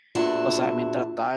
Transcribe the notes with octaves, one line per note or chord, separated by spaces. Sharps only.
E2 A#2 D4 E4 F#4 A5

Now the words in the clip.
o sea, mientras está